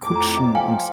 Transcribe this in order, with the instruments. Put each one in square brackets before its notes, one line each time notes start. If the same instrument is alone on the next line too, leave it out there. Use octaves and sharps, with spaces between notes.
[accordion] F2 A2 D6
[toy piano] A#5
D#5
[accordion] F3 [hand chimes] F5 [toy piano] G5 G#5